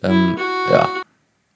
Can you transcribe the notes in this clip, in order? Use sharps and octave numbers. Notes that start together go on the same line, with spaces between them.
E4
F#4